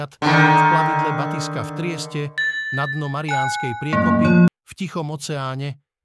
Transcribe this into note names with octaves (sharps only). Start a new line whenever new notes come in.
D3 D#3
A6
G#5 F#6
F#2 A2 A#3
F3 C#5